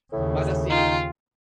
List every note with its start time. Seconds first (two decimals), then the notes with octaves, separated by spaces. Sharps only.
0.13 D#2 A2 C#3
0.69 D#4 F4 G5